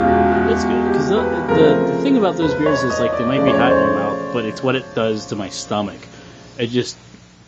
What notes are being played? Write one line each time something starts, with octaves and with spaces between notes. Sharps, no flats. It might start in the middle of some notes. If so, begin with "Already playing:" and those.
Already playing: E2 B2 G#3 C#4 F4 G4
F#4
F#4
F#4
G4
B4
C#3 F3 A3 C4 A#4
B4
C#5
D#5
D5
C#3 F3 A3 C#4 D5
C#5
C5
C#5